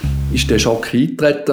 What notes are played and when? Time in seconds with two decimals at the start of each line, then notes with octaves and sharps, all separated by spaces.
0.03 C#2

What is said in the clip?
ist der Schock eingetreten.